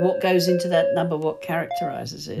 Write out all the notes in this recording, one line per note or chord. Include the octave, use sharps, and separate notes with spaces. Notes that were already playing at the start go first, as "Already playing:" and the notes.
Already playing: C5 C#5
C#5
C5
C#5
F5